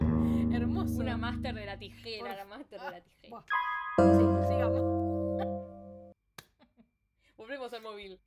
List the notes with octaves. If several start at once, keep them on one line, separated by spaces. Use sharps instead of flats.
G#1 D#2
B5 C6 D#6 G#6
F#2 G3 E4 C5 D5 F5